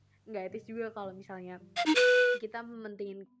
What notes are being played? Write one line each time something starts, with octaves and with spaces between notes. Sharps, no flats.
F5
D#4
B4